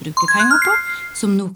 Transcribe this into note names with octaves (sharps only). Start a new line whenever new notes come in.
C6
G#6
F#6
F6
C7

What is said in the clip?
bruke penger på, som nå